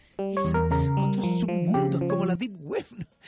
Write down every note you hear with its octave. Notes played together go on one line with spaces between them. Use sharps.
G3
C#5
E2
A#4
C#3 A#4
G3
F3
F3
C#3 G4
F3
C#5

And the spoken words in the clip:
Eso es otro submundo, es como la Deep Web.